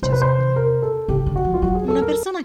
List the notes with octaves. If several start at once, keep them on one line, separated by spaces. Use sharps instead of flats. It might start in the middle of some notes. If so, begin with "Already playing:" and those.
C3 C5
B4
C5
A#4
A4
C#3 G4
D3
F#4
F3
F4
F#3 F#4
G#4
A4
A#4